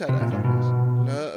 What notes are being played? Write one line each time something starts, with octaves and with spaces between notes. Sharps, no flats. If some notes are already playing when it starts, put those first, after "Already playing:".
C3
A#2
G#2
B2